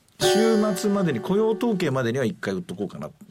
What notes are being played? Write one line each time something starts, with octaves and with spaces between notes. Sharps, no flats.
D4 F#4 G4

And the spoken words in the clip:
週末までに、雇用統計までには一回売っとこうかな。